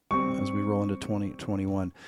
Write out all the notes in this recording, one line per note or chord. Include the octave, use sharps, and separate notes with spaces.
G3 C4 C#6